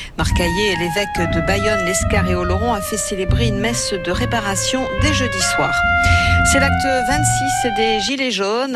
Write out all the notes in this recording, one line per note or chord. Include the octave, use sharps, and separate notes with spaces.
G2
G#2 A#5
G#5
G2 E5
F#2
G2
E5
G2 D#5
F2
F#2
F2
D5
B2
C5
A2 C#5
C5
G2 C#5
F5
F2
F2
F2 F5
E2
F2
F#5
A#2
G5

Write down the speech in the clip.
Marc Caillé, l'évêque de Bayonne, l'Escar et Oloron, a fait célébrer une messe de réparation dès jeudi soir. C'est l'acte 26 des Gilets jaunes.